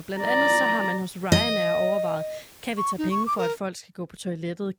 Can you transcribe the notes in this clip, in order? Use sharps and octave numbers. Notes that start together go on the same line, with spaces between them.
D5 A#5
D#5
C#6
D#4
C#6
D6
A#4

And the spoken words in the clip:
Blandt andet så har man hos Ryanair overvejet, kan vi tage penge for, at folk skal gå på toilettet?